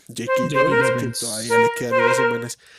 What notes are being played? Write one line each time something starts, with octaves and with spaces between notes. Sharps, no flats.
C5
C5
A#4
C5
A#4
C5
A#4
C5
A#4